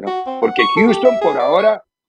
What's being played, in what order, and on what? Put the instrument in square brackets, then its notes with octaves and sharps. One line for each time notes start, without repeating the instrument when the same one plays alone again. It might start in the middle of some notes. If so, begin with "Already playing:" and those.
[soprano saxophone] F#4
C4
F#5
C#6
A4
G4
E5
G#4
D5
C#5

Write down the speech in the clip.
¿no? Porque Houston por ahora